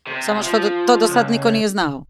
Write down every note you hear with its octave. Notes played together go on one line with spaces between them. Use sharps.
C3
F3
C#2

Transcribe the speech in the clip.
Samo što do- to do sad niko nije znao.